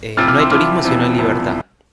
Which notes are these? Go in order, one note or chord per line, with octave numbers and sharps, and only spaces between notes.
C2 C3 F3 F6 A6
D6 F6
C6 E6
C2 C3 F3 D6 F6
E1 E2 C3 F3
E1 E2 C3 F3